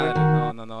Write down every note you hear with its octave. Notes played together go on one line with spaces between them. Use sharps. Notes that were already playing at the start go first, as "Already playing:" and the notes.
Already playing: F#4
D#3